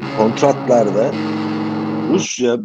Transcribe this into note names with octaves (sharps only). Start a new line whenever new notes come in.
C2 C#3
A2 D#3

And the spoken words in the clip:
kontratlarda Rusya